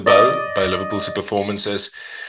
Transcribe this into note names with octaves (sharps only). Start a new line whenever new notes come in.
D5 D#5 D6 D#6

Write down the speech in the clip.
bou by Liverpool se performances.